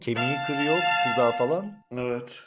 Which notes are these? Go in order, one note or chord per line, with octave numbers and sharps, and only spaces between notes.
F5 A5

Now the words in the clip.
Kemiği kırıyor, kıkırdağı falan. Evet.